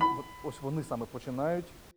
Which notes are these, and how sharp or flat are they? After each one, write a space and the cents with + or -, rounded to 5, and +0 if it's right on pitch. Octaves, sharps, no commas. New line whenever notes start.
B5 +15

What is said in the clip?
ось вони саме починають